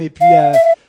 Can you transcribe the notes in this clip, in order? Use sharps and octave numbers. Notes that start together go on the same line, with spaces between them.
F5
E5